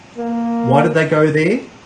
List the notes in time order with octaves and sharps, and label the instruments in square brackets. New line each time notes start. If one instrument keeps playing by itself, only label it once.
[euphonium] A#3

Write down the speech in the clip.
Why did they go there?